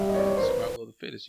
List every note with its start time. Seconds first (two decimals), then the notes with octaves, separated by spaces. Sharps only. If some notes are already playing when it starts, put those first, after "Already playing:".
Already playing: G3 E5 F5
0.09 D#5
0.14 C#5
0.19 D5
0.27 C#5
0.37 C5
0.42 A#4
0.47 B4